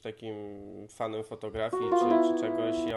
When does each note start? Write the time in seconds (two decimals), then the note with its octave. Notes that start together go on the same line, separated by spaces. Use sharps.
1.73 F#4
1.82 A#4
1.91 F4
2.01 B3
2.10 E4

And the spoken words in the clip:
takim fanem fotografii czy, czy czegoś. Ja